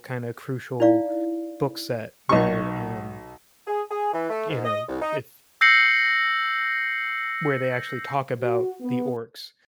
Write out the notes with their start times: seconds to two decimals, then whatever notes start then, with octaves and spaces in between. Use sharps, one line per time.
0.80 D#4 E4 D5 F5
2.29 B1 D#4 C#6
3.67 G#4
3.90 G#4
4.13 E3
4.30 A3
4.49 G#2
4.65 D#5
4.88 C2
5.02 D#4
5.61 E6 G6 A#6 C7 C#7 F#7
8.42 F#4
8.81 B3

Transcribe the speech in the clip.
kind of crucial book set where um you know if where they actually talk about the orcs